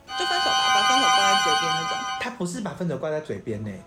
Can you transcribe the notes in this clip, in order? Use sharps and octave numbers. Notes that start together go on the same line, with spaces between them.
G5 C6 D#6 F#6 G6